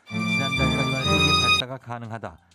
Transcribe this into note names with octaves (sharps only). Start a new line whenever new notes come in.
A2 F3 A3 D6
D2 C3 D#3 A3
F2 D3 G3 D#6